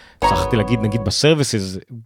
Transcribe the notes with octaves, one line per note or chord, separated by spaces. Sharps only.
G#1 B3 C#5 A#5